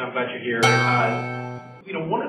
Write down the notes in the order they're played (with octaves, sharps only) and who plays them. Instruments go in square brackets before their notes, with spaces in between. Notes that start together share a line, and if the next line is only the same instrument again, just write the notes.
[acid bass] B2 [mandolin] A4 G5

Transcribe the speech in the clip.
I'm glad you're here. Uh, you know,